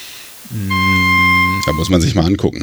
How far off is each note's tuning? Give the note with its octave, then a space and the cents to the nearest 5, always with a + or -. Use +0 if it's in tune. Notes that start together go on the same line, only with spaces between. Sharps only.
C6 +15